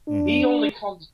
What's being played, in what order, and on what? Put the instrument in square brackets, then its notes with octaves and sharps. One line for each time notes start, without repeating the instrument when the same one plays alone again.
[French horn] D4